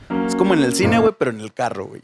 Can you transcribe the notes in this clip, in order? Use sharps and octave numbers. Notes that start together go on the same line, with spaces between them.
F#3 A#3 C#4
A#2 F3 A#3 D#4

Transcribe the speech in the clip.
es como en el cine, güey, pero en el carro, güey.